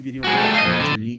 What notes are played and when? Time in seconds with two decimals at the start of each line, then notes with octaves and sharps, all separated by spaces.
0.24 G#3 F#4
0.37 G3 A3
0.54 D#5 F5
0.65 F2
0.80 D3